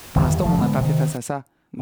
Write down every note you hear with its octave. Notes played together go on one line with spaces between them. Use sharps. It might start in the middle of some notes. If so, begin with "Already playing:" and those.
G1 E2 D#3 G3
F1 F3 A3
G#2 D3 B3
C3 D#3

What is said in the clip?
Pour l'instant, on n'a pas fait face à ça Mhm.